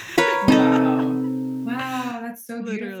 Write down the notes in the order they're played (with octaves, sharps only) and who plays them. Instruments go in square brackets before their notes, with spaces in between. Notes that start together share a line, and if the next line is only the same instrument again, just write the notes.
[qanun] A#4 B4 C#5
[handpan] C4 [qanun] D#4 A4